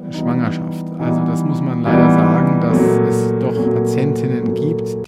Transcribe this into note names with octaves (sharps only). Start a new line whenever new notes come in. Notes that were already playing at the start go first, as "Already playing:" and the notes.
Already playing: E3 G3 B3
E3 G3 B3 D#4
E3 G3 B3 D#4
E3 G3 B3 D#4
A#2 F#3 A3
A#2 F#3 A3
A#2 F#3 A3